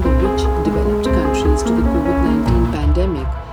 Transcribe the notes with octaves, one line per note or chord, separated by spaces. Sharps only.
C4
G#4
G#4
G#3
G#3
C4
G#4
G#4
A#3
C#4
C#4
A#3
A#2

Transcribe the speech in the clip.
the rich, developed countries to the COVID 19 pandemic